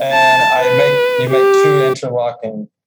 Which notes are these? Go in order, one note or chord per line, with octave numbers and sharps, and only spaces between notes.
A5
B4
G4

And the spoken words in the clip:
And I make you make two interlocking